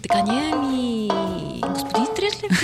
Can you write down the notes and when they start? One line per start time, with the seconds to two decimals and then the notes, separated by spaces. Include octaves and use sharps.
0.10 F4
0.30 G4
0.52 C4
1.10 E4
1.63 C#4
1.94 A4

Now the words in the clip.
така ние ми... Господин Стрижлев,